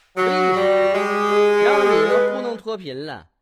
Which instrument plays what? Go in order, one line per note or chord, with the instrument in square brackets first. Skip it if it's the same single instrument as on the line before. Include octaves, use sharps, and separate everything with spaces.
[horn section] F#3 [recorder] F#4
[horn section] G3
[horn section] G#3 [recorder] G4
[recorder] G#4
G4
A4
B4